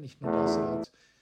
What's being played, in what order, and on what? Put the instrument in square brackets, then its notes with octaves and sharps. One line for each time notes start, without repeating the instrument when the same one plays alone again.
[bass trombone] E2 [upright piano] A3
[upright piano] E4